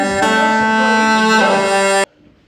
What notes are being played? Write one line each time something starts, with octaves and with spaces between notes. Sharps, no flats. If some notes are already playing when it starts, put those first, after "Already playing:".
Already playing: G3
A3
G3